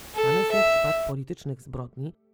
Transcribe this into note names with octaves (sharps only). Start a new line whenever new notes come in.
A4
E5